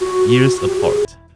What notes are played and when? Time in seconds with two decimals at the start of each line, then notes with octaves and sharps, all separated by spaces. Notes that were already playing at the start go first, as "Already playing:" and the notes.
Already playing: F#4
0.57 F#4
0.67 G4
0.78 G#4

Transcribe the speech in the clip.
Years Apart》。